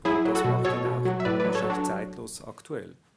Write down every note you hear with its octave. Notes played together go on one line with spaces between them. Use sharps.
F#3 E4 G#4
F#3
F#4 A4
B2
B2 A4 C#5
B2
F#3
E5
A2 B4 D5
F#3 B4 D5
A4 C#5
F#3
D4 F#4